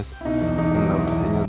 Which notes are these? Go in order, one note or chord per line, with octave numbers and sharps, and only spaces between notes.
E4
B2 D#4
E2
E2 D#4
F#3
B2 E4
E2
E4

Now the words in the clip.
es en las reseñas